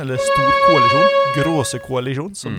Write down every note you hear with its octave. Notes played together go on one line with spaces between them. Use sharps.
C#5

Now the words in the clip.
eller storkoalisjon. Gråse-koalisjon, som Mm.